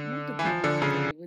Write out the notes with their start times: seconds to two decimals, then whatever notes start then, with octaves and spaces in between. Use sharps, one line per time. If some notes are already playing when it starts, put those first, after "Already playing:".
Already playing: D3
0.39 E3
0.45 F3
0.64 D3
0.82 C#3